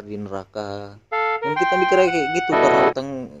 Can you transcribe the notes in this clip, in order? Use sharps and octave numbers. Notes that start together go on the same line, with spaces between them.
A4 F5
A#4
G5 C6
F#5
B2 G3 E4 F#4 A4 D#5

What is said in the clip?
di neraka. Kan kita mikirnya kayak gitu karena utang